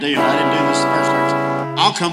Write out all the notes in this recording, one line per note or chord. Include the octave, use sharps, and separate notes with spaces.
C#3 G3 B3 C#4 E4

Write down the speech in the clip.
deal. I didn't do this the first service. I'll come